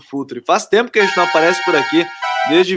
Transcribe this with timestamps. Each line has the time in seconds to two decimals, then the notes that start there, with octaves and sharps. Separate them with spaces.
0.99 G5 A#5 F6 G#6 C#7
2.22 E5 F#5 G5 B5